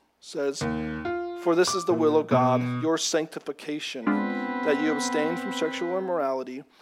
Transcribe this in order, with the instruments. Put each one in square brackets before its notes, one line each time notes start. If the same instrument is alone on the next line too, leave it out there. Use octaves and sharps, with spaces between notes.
[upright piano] D#2
F4
D6
A#2
B2
[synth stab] G#3 D4 F4 [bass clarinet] B3 [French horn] C4 [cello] B4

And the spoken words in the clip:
says, For this is the will of God, your sanctification, that you abstain from sexual immorality,